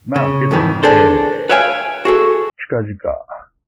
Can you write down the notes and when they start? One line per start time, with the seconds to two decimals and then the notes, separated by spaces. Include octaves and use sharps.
0.16 C#3
0.51 F2 G#2 D#3 E3
0.83 D4 G#4 A4 C5
1.49 B4 C#5 E5 F5 G5 G#5
2.05 F#4 G#4 A4